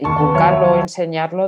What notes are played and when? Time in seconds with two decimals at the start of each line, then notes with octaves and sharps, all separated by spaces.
0.04 D#2 A5 C#6
0.19 B3
0.34 F#3 C#5 E5
0.50 F#3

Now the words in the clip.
inculcarlo o enseñarlo